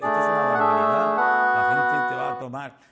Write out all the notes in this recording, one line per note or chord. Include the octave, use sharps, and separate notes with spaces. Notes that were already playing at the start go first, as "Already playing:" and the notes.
A3 D4 G#4 D5
F#5
A3 D4 G#4 E5
B3 F#4 F#5
B3 F#4